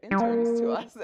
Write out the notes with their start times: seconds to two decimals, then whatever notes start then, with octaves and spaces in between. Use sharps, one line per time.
0.11 G3
0.20 A#3